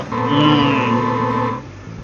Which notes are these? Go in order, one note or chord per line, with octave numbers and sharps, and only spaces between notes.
A#2 A3 B3 C4